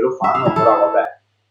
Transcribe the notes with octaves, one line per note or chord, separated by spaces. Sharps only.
E5
F5
E4
A4